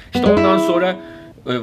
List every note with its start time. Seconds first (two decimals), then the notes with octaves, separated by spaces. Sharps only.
0.15 B3
0.26 G#3
0.37 E4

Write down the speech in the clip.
İşte ondan sonra e,